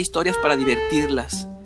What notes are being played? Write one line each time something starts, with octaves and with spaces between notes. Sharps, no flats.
A#4
A4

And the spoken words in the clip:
historias para divertirlas,